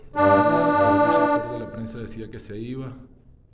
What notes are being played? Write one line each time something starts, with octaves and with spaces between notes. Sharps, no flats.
G2 D4
E3
G2
E3